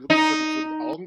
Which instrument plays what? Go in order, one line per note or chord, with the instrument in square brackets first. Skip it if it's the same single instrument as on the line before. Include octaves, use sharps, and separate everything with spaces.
[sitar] D#4